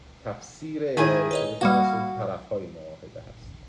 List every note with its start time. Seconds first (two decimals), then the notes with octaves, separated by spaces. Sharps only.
0.97 D#3 E4 G#4
1.31 B4 C#5 D#5
1.61 G3 A#3 F#4 F5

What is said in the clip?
تفسیر ارائه شده توسط طرفهای معاهده هست.